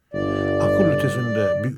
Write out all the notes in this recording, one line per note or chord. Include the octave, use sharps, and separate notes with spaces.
G1 D5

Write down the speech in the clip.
Akıl ötesinde bir